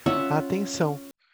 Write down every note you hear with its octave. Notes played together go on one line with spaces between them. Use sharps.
C#4 F4 E5 F#5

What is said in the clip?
a atenção.